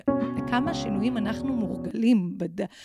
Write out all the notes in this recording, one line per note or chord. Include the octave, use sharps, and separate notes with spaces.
B2 C#4
C#2
C#2
B2
E2
C#4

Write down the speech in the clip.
כמה שינויים אנחנו מורגלים בד,